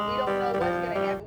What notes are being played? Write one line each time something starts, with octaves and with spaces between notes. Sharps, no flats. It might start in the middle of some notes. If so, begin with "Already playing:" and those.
Already playing: G#3
G3
G3
F3
G3